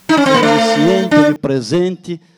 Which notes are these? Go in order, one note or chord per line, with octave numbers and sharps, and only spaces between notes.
D#4
C#4
C4
A#3
A3
D4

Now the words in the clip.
seja onisciente, onipresente,